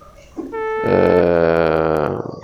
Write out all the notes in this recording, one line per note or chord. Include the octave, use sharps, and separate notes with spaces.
A4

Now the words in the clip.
eh